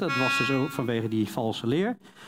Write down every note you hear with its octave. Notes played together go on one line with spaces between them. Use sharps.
C#4